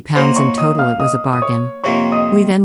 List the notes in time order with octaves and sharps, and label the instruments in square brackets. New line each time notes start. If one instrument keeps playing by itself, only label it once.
[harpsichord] F#3 A#3 D#4 [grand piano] C5 C6
[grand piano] C#5 C#6
D#5 D#6
F5 F6
D#5 D#6
D#6
C#5 C#6
[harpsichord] F2 C3 D#3 A#3 F4 [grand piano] C#5 C#6
[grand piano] D#5 D#6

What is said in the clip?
pounds in total, it was a bargain. We then